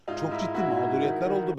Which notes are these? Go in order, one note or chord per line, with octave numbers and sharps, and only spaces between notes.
G#2 D#4 F4
G#2 E4
G#2 E4 F#4
G#2
D#3
D#3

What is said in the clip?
Çok ciddi mağduriyetler oldu.